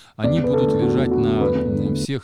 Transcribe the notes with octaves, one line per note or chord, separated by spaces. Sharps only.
E2 D5
E2
B4
D3 A4
A3
E2 F#4
E2
D3 F#4
A3
E2 B4
E2
D3
A3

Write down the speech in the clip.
они будут лежать на всех